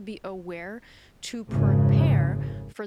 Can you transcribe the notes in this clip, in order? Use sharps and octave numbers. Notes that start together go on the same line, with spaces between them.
G#1 F2 C#3